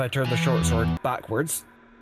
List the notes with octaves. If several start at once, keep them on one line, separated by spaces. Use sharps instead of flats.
E3 G#5
E2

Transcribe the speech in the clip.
I turn the short sword backwards,